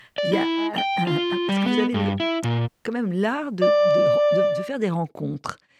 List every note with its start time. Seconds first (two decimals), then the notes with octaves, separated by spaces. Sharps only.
0.18 D5
0.33 E4
0.78 G5
1.07 F4
1.49 G3
1.66 B3
1.94 G2
2.20 E4
2.44 A#2
3.62 D5